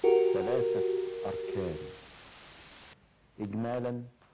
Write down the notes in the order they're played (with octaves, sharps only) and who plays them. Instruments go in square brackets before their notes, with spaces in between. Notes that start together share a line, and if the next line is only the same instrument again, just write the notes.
[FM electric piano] F#4 G4 A#4